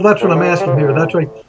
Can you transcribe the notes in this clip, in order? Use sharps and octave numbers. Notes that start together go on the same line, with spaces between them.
A#2
C3
D3
D#3
F3
G3
F3
A2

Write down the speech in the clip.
that's what I'm asking here. That's right.